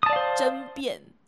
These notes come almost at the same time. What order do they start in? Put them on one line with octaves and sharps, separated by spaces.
D#6 A5 D5 F5 C5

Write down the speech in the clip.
争辩